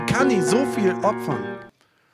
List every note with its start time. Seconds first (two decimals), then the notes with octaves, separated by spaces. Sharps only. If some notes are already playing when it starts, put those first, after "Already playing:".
Already playing: A#2
0.19 B3 F#4
0.47 A#2
0.75 A#2
1.02 A#2
1.30 G3